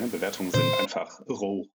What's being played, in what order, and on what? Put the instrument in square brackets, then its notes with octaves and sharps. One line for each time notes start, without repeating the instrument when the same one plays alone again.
[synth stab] A#2 D3 E3 [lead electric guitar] C5